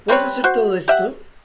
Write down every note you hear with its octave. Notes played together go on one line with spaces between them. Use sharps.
G3 C4 B4 C#5
F#4 C5
G4 E5 F#5